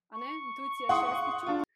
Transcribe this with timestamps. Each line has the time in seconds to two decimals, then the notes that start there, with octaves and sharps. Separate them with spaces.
0.13 C#6
0.89 F#5 C6 D#6
1.46 D4 F4